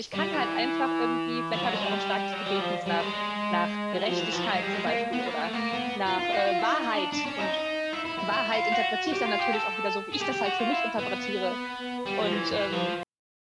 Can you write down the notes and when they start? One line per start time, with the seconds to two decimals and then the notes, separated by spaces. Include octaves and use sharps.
0.13 G3
0.34 E3
1.53 F3
1.63 F#3
1.73 G#3
1.82 G3
2.33 F#3
2.46 G3
2.60 F3
2.86 G3
3.00 G#3
3.93 F#3
4.07 F3
4.19 E3
4.32 F3
4.43 F#3
4.53 G#3
4.63 G3
4.73 G#3
4.86 A#3
5.12 B3
5.26 A#3
5.40 A3
5.53 A#3
5.73 B3
6.06 F4
6.19 F4
6.32 F#4
6.46 F4
6.59 E4
6.72 D#4
6.93 D4
7.13 D4
7.26 C#4
7.39 D#4
7.93 E4
8.05 E4
8.19 E4
8.32 E4
8.52 F4
8.72 F#4
9.07 F#4
9.13 G4
9.26 F4
9.39 G4
9.53 A4
10.13 G#4
10.22 G4
10.32 G4
10.46 F#4
10.60 F4
10.72 E4
10.98 B3
12.06 G3
12.19 F3
12.32 E3
12.52 E3
12.73 F3